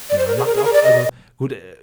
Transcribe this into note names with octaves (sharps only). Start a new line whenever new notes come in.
D5
C5
A#4
G#4
A#4
G#4
A#4
D5
D#5